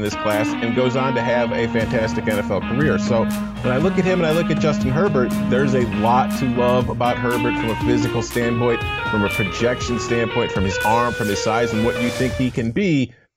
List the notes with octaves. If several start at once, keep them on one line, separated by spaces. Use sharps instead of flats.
D#4
D4
A#3
B3
A#3
A#3
G#3
G#3
F#3
A#3
G#3
G#3
G#3
A#3
G#3
B3
D4
D#4
D4
F4
F#4
G#4
A#4
D5
G#4
A#4
G#4
F#4
F#4
A#4
A#4
A#4
B4
B4
A#4
B4
D5
D5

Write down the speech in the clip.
this class and goes on to have a fantastic NFL career. So when I look at him and I look at Justin Herbert, there's a lot to love about Herbert from a physical standpoint, from a projection standpoint standpoint, from his arm, from his size, and what you think he can be.